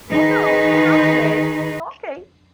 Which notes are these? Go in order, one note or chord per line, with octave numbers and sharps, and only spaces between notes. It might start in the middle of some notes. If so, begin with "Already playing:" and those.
D#3 D#4 G#4 B4